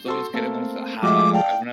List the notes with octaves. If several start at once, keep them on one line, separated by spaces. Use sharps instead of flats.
F#4 A4 C6
A3 A#3 C4 A4
F3 G#3 A3 F#4 D#5 E5 D6
D5 F5 G5 A5